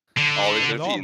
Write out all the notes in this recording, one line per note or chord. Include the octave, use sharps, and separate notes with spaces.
D3